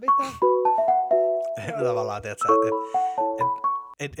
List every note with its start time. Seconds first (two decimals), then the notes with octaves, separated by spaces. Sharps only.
0.08 C#6
0.42 F#4 B4 B5
0.65 A5
0.78 E5
0.88 F#5
1.11 F#4 B4 E5
1.80 F#4 B4
2.41 E6
2.49 E4 A4 C#5 C#6
2.72 B5
2.94 F#5
3.18 E4 A4 C#5 A5
3.41 B5
3.64 C#6